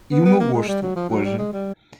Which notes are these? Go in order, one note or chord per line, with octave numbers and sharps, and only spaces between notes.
B3
B3
A#3
G#3
G3
F#3
F3
F#3
G3
G#3
G3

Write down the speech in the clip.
E o meu gosto hoje